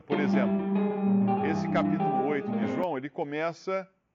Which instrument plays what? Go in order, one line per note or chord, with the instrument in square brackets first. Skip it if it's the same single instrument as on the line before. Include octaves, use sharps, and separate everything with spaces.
[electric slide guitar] G3 F4
G3
E4
G3
G3
G3 G#4
G3
A#2
A#2
G4
G2 G#4
E3
G2
E3
G#3 G4
G#3
G#3
A#2
A#3
G#3 C4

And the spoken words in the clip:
Por exemplo, esse capítulo 8 de João, ele começa